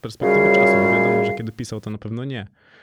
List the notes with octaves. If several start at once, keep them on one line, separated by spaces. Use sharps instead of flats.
C#2 F#2 C#3 G3 F5